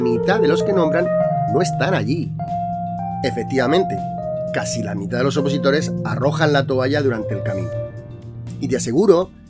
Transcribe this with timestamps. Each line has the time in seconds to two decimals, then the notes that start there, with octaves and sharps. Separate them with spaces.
0.01 F3 A4
0.16 F3 A#4
0.31 A#2 A4
0.46 F3
0.60 C3 D#5
0.75 F3 D#5
0.91 C3
1.05 F3 D#5
1.20 D#3 F5
1.35 C3
1.50 C3
1.65 D#3
1.80 A2
1.95 A2
2.10 A2
2.25 F3
2.39 F3 F5
2.54 A2
2.69 F3
2.84 A2
2.99 F3 G5
3.14 A#2
3.28 A#2
3.44 F3
3.58 C3 F5
3.73 F3
3.88 C3
4.03 C3
4.18 A#2 D#5
4.33 F3
4.48 F3
4.63 A#2
4.78 F3
4.93 F3
5.07 F3
5.22 C3
5.37 F3 C5
5.52 F3
5.67 F3
5.81 A#2
5.97 D#3
6.12 C3
6.27 D#3
6.42 C3
6.56 A2
6.71 A2
6.86 A2
7.02 A2
7.16 A#2 C5
7.31 A#2 D5
7.46 A#2 D5
7.60 A#2 D5
7.76 A#2
7.90 A#2
8.06 A#2
8.20 A#2
8.35 A#2
8.50 F3
8.65 F3